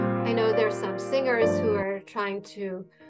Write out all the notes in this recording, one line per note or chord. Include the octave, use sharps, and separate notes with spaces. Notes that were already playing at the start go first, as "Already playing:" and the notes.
Already playing: A#2 G3 C4 F4
D5
G2 F3 A3 D5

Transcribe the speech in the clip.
i know there's some singers who are trying to